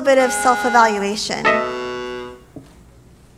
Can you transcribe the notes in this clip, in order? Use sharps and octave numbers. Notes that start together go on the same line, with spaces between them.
G#3
B2 A4 D#5 E5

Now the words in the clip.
bit of self evaluation.